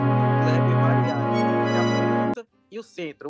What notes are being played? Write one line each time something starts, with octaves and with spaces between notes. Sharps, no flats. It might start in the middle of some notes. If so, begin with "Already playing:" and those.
Already playing: B2 G#3 C#4
A#2 G#3 C#4 B5
C#6
B5